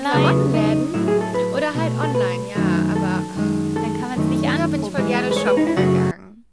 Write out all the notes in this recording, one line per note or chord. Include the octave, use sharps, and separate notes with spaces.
E2 C#3 F#3 A3 B3
D#4
A2 F#3 A3 E4
G#4
A4
B4
B2 A3
A4
B4
F#2 D#3 F#3 A3
A4
F#2 D#3 G#3
A4
F#2 D#3 A3
G#2 E3 G#3
B4
C#5
B4
D#4
E4
F#2 C#3 F#3 A3 F#4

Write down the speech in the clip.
Klamottenläden oder halt online, ja. Aber ach, Dann kann man es nicht früher anprobieren. bin ich voll gerne ne? shoppen gegangen.